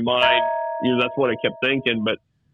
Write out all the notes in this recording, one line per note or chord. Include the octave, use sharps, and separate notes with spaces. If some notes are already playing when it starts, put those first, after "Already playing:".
D#5 E5 A#5 G#6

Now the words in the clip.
mind, you know, that's what I kept thinking. But